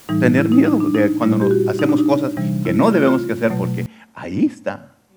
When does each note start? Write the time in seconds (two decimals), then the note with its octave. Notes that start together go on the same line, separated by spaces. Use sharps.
0.09 A2 E3 G3 D#4
0.38 E4
0.52 D#4
0.66 D#4
0.80 D4
0.94 D#4
1.23 A#2 G3 E4
1.42 G4
1.51 F#4
1.79 D#4
1.89 D4
1.98 D#4
2.37 C3 E3 G3
2.65 E4
2.93 F4
3.07 F4
3.50 B2 F#3 A3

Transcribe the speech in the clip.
tener miedo de cuando hacemos cosas que no debemos hacer porque ahí está